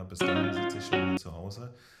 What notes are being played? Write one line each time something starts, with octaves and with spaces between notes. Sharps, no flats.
F#3 C#4 F4 F#4
D#4
F4
F4
F#3 C#4 F#4